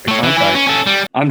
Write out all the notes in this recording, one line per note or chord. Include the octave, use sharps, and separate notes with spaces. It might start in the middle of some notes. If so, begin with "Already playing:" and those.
A3 C#5
E3
E3
C#4
C#4 A4
G3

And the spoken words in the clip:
the contract. I'm